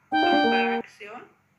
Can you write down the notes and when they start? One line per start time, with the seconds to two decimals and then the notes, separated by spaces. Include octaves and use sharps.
0.12 D#4 G5
0.23 F4
0.32 D4
0.44 A#3